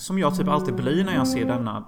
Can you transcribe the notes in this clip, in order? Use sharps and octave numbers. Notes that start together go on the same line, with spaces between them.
F#3
C4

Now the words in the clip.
Som jag typ alltid blir när jag ser denna.